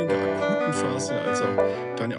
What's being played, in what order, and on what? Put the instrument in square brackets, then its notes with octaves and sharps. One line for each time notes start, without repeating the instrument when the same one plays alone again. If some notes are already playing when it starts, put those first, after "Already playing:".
Already playing: [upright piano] B4 D5
[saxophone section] G2
E3
D4
B3
G2
E3
D4
B3
G2
[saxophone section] A3 [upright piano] B4 D5
[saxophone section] B2
C#4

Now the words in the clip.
in der akuten Phase als auch dann ja